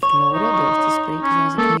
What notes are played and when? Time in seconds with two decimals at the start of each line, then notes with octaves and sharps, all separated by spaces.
0.03 C#5
0.33 D#4
1.23 C#4
1.58 A#3 A4